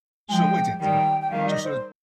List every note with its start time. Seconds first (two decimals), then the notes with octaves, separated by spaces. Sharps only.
0.29 F3 G#3 G5 G#5
0.79 D#3 G3 G5
1.21 G5
1.31 D#3 G3 F5
1.48 D#5
1.64 C5